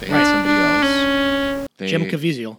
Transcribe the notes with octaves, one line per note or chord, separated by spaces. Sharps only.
D4
D4
C#4